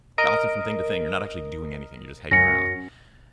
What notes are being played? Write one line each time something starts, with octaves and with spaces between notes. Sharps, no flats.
A#4 D#5 D7
F#2 C#4 A#6 C#7